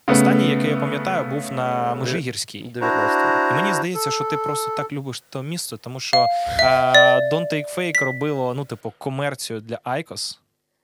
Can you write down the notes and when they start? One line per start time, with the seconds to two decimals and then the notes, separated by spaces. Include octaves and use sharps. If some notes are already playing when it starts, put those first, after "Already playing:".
0.08 C#3 A3 B3
2.81 D4 E4 F#4 C5 A#5
3.94 A4
6.13 F5
6.59 E5
6.95 D5
7.95 B6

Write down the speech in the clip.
Останній, який я пам'ятаю, був на Межигірській. 19 рік. І мені здається, що ти просто так любиш то місце, тому що е, Don't Take Fake робило, ну, типу, комерцію для Айкос.